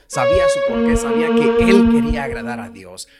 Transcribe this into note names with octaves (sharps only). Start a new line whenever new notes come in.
C#5
A#3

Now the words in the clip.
sabía su porqué, sabía que él quería agradar a Dios.